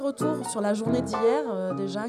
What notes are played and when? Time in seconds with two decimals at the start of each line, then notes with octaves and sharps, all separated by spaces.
0.20 B2 F#3 A4 D#6 F#6
0.41 F#5 A#5
0.86 F2 C3 E3
1.13 C5 E5 F#5 A5 C6 D6
1.45 A#5
1.70 C#3 D#6